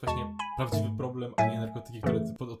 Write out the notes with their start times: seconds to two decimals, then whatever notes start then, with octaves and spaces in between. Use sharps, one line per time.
0.07 E2 B2 G#3 A5 C#6
0.39 G#5 B5
0.72 G#2 D#3 A3
1.38 A2 F#3 A3 E5 G#5
2.03 F#2 C#3 E3 A3